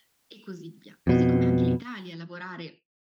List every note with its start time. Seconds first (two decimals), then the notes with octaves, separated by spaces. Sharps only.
1.07 F2 B2